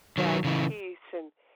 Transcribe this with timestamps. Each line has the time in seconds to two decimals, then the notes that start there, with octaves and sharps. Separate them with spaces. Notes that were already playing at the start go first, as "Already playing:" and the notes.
0.18 D#3 F#3
0.45 C#3 E3